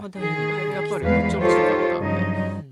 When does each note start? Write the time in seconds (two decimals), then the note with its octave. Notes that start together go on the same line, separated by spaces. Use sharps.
0.17 D#3 G#4
1.01 E2 G2 F3 G#3 B4 F5
1.40 D#4 F4 G4 A4 C5 C#5
1.97 G2 C#3 F3 F#3 D#4 D#5